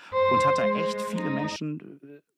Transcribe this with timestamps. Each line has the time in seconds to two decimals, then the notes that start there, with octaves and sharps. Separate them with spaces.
0.13 C5
0.62 G#3
1.16 D#4